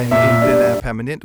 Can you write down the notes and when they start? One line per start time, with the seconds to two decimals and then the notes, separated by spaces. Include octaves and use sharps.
0.11 A#2 E5
0.42 G3 D4